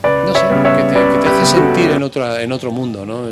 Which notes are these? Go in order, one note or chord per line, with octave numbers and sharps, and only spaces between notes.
C#2 B4 D5
C#5 E5
C#3 G3 B3
C#5 E5
C#2 B4 D5
G4 B4
C#3 G3 B3
F#4 A4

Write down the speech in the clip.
no sé, que te, que te hace sentir en, otra, en otro mundo, ¿no?